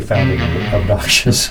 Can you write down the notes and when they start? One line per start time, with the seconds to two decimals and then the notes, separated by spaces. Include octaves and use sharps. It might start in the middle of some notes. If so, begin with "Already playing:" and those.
0.15 C3
0.38 A#2
0.60 G#2